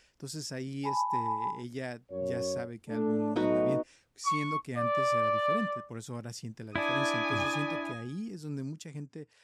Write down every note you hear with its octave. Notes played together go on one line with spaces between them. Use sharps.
G#5 A5 B5
F#2 C#5
A3 D4 A4
B1 F#3 A3 B3 D#4 F#4
C#6
D5
D4 E4 D5 G#5 D#6